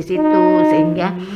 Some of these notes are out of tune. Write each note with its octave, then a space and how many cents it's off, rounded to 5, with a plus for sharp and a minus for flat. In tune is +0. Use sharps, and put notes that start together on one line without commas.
D#4 -10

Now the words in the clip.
situ sehingga